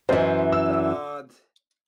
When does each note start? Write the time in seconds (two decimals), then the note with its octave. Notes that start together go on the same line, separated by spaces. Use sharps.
0.09 F#2 E3 C5 D#5 E5
0.52 E6